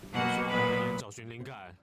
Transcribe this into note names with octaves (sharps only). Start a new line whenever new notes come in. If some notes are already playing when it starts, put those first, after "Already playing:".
B2 F#3 A#3 F#4 F#5
A#2 F#3 B3 B4 B5